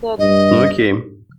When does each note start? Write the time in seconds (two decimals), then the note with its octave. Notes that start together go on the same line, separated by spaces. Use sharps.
0.19 G2 D#5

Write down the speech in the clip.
Да. Ну окей.